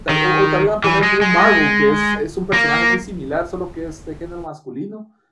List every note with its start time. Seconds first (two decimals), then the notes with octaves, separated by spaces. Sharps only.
0.09 D#3
0.84 E3
1.03 G#3
1.21 G#3
2.53 A#3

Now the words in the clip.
Tal, o, o, también van a poner Blue Marvel, que es, es un personaje muy similar, solo que es de género masculino,